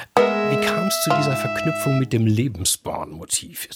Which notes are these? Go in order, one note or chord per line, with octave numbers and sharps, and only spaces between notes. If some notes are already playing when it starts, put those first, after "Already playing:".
G#3 B3 A#4 E5
G#2 F4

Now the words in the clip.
Wie kam es zu dieser Verknüpfung mit dem Lebensborn-Motiv?